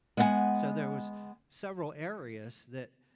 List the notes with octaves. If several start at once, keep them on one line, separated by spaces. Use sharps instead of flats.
G#3 B3 D#5 E5 F#5 G#5